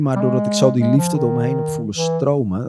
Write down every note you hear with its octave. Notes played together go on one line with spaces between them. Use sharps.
G3
G#3
G#3
F3
D#3
E3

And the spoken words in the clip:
Maar doordat ik zo die liefde door me heen heb voelen stromen.